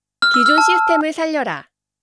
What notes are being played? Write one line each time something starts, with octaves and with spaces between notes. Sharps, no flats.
F6
E6
F6
A5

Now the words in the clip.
기존 시스템을 살려라.